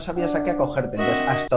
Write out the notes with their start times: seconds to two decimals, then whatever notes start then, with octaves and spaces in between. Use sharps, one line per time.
0.16 D4 D5 F#5
0.97 C4 D4 F#4 A#4 D#5 E5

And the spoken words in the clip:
sabías a qué acogerte. Entonces, hasta